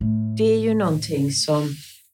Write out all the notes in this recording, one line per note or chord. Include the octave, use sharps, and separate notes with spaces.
A2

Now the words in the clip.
det är ju någonting som